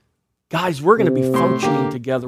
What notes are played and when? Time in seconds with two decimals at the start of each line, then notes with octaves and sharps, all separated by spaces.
0.98 C3
1.34 A2 C6
1.63 D3 A#3 G4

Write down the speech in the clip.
guys, we're going to be functioning together.